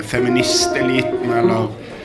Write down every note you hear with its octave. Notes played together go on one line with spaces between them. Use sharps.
F#4
F4
D#4
F4
F4
D#4
F4
D#4
F#4
F4
F#3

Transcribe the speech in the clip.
feministeliten eller